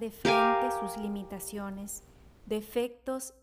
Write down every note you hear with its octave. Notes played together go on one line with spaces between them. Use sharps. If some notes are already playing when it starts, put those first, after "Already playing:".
G4 A#4 F5 G#5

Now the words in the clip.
de frente sus limitaciones, defectos